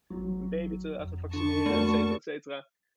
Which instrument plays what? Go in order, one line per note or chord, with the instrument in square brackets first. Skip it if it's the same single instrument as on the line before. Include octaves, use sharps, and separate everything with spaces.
[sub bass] G#1 [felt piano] F#3
[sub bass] F2
[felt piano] D3 [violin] A5 C#6
[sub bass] F2 [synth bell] A3 [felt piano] A#3 F#4